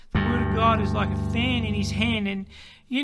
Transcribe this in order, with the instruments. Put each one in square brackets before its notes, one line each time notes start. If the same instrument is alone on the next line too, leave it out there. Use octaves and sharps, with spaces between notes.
[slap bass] D2 G2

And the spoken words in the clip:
the word of God is like a fan in his hand and you